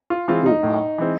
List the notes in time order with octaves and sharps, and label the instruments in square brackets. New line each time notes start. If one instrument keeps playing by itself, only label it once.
[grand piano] F4
E3 G#3 C4 F4
D#4
A2
E3 G#3 C4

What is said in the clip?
路旁